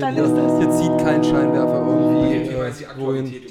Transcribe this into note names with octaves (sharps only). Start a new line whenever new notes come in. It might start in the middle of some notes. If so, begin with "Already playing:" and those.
B2 E3 D#4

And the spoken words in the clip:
Dann ist das so. Hier zieht kein Scheinwerfer irgendwie äh, wohin.